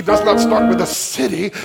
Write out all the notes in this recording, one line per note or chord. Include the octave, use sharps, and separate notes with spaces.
D#4 G#4
A#3
A#3 D#4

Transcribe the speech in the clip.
does not start with a city,